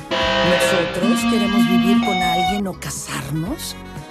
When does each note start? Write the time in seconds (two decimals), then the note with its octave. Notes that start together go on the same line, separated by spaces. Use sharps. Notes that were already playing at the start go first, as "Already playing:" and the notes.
0.11 E4 C5
1.03 A#3
2.03 F#5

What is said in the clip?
¿Nosotros queremos vivir con alguien o casarnos?